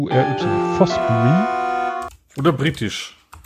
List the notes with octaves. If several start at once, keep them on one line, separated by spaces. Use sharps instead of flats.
D4 G4 G#5
F3 G4 A4 E6
B3 F4 F#4 E5